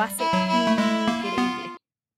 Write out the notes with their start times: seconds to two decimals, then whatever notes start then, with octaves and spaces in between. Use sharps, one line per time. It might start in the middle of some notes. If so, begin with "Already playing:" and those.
Already playing: G3
0.18 E4
0.33 F#3
0.48 E4
0.67 A3
0.78 G#3 E4
1.08 A#3
1.23 F4
1.38 B3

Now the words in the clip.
hace increíble.